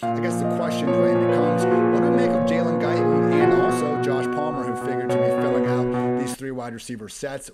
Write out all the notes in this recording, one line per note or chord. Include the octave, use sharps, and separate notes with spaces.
A#2 F5
F3
D#5
A#2
F3 C#5
A#2
B4
F3
F#4
A#2 G#4
B4
F3
C#5
A#2
C#5
F3 B4
A#2
G#4
F3
F4
B2 F#4
B2
B2
B2
B2
B2
B2 C#5
B2
B4
B2
B2